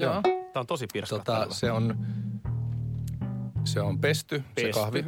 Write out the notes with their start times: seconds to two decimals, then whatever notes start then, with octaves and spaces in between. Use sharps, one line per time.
0.24 F#4
1.63 A#2 E3 G3 G#3
2.44 D#1 A#2
3.21 B2 G3 B3
3.55 A2 D#3